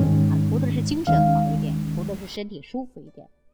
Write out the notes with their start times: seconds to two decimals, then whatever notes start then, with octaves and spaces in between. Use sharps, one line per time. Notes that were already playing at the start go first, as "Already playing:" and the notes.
Already playing: G#2 D#3 G#3 C#4
1.07 D#2 D#3 G#3 C#4 F5